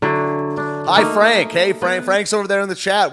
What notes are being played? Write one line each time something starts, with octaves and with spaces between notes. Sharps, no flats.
D3 F#3 E4 G5
D4
A3 A#3 D#4
B3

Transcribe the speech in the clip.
Hi, Frank. Hey, Frank. Frank's over there in the chat.